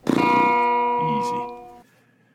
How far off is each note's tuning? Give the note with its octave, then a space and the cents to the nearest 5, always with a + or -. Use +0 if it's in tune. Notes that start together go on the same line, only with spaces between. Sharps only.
B3 -35 F4 +0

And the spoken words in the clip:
easy.